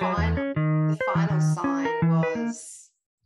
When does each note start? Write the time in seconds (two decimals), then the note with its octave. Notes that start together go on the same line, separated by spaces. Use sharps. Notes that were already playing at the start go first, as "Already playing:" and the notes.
0.01 F#3
0.17 E2
0.37 C#4
0.56 D#3
1.01 C5
1.15 E3
1.30 D#3
1.64 C#4
1.85 A#4
2.02 E3
2.23 B4
2.35 A#3